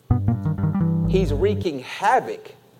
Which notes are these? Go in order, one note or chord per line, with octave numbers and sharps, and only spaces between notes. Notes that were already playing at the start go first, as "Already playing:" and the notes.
G2 B2 B3
A#2 A#3
G2
D#3
G2
D#3
G3
G2 E3
G#1
G2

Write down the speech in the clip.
He's wreaking havoc